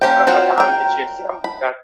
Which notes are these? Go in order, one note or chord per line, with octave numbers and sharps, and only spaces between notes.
A#3 C#4 G4 C5 G5
C4 F4 F#4 C5 C#5
A#4 G5
B5